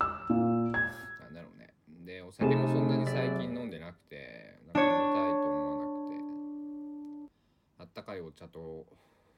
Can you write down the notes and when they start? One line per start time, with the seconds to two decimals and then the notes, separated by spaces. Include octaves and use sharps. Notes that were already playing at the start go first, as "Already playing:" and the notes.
0.01 E6
0.30 A#2
0.74 G#6
2.41 F1 C3 A3 D#4 G#4 A5
3.07 F#3 D5 E5
4.75 D4 C#5